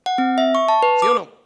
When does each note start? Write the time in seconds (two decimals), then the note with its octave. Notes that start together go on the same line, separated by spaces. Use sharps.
0.06 F#5
0.18 C4
0.38 E5
0.55 C#6
0.68 A5
0.83 B4
1.02 D6